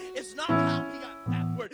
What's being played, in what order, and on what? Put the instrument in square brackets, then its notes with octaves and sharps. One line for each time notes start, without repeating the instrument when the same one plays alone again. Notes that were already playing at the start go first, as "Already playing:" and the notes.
Already playing: [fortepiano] F#4
[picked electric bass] A2 E3 B3 [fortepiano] C#4 E4
[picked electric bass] A2 E3 B3